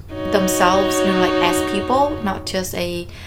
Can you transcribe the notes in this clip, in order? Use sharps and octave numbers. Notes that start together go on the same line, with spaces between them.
D#4 F#4 C#5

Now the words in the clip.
themselves you know like as people not just a